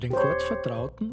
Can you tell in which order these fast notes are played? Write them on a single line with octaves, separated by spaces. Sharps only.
G4 C5 C#5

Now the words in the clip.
den kurzvertrauten